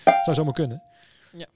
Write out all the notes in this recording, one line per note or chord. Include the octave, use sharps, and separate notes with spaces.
F5 G5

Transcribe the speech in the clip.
Zou zomaar kunnen. Ja.